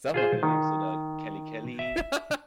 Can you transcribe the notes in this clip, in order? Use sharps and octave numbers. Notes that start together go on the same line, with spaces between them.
F4 G#4 C5
D#3
E5